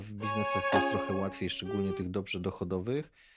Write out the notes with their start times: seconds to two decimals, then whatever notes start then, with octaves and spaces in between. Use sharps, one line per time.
0.21 C#5 G#5
0.72 C#4 F4 G#4
1.65 G4